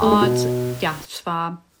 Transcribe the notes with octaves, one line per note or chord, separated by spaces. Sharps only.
A3
G#3
B2